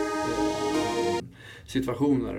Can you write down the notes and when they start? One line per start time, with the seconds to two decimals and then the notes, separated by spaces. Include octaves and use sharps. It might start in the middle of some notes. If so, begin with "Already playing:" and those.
Already playing: D#4 G#4
0.74 F4 A#4